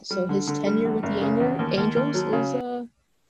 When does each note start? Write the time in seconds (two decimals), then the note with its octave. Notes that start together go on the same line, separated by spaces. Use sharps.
0.10 G3
0.29 D3
0.47 D3
0.66 G3
0.85 E2
1.03 F#1
1.21 C#3
1.40 E2
1.59 D#2
1.77 D#2
1.96 D#2
2.14 F#3
2.33 C#3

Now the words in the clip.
So his tenure with the Angels is uh,